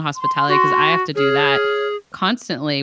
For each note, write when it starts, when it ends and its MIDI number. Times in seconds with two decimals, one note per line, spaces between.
0.16 0.92 84
0.49 1.02 66
1.16 1.96 68
1.16 1.88 73
1.16 1.88 89